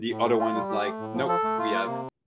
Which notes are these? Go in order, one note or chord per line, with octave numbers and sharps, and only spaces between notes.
A2
A3
F4
G3
G4
A3
A2
F3
A4
A3
F4
A#3
C3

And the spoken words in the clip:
the other one is like nope we have